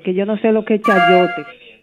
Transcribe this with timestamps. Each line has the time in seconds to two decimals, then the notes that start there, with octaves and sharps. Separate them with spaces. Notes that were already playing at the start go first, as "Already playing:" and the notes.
0.84 D6
0.90 G#6
0.95 F5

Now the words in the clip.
que yo no sé lo que es chayote.